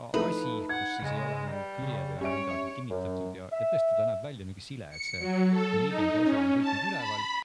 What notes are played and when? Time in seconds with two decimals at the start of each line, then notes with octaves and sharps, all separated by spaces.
0.14 F3 A3 D#4 E4 B4
0.69 F#5 G#6
1.02 C#3 G#3
1.49 G3
1.82 C#3
2.21 G3 C#4 C#5 E5 D7
2.91 F#2
3.52 E5
4.90 C#7
5.19 F#3
5.50 A4
5.88 D#4
6.24 C#4
6.60 A5
6.97 B5